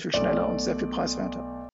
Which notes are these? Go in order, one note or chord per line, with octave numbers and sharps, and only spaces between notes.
B1 B2 A3 D5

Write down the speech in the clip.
viel schneller und sehr viel preiswerter.